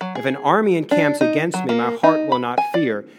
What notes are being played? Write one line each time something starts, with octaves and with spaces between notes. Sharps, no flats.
F#3
G#4
D4
D#4
F#3
A#3
D#4
B5
G#5
D5